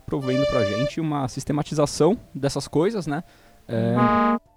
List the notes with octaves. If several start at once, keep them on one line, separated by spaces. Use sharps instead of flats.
D5
F#3
G#3 A#3